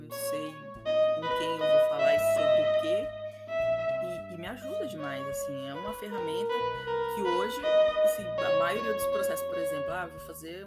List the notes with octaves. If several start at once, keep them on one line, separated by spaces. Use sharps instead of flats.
C#5
D#5
B4
D#5
E5
D#5
E5
D#5
C#5
B4
A#4
B4
A#4
B4
D#5
C#5
C#5
C#5
C#5